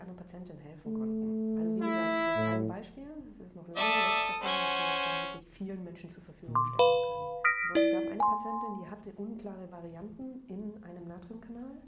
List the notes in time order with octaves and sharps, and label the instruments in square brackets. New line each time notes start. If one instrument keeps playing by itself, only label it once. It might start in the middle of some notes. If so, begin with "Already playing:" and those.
[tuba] A3
[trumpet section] E4
[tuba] A2
[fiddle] A4 D#6 [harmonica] D5 E5
[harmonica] C#4 C5 [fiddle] F#5 G#5
[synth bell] C6 D6
B4 F5 B5
D#6 F6 A#6 B6 D7
E4 D5
G#5 C6